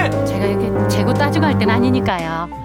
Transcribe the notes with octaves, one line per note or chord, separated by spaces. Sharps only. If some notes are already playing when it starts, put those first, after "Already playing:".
Already playing: G#2 D#3
C#4
G3
G#2
D#3
G2
G3